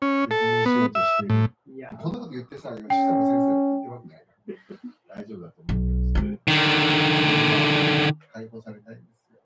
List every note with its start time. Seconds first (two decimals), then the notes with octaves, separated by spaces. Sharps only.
0.02 C#4
0.31 A4
0.65 B3
0.95 E5
1.30 A2
2.90 C#4 G5
5.69 B1
6.15 G#3 C4
6.48 D3 D#3